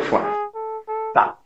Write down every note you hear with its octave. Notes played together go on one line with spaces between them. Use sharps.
G#4
A4
A4